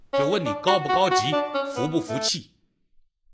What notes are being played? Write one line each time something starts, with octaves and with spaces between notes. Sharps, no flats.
C#4
D4
F#4
F#4
F#4
D4
C#4
B3
A3